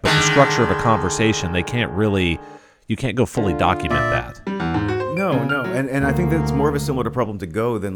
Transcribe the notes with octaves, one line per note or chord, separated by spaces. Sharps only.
D3 D#3 G#3
D3 F4
A#2 D5 E5
G3
E2
G#2
F#4
C5
D7
C#3
F6
F#3
D2 A#3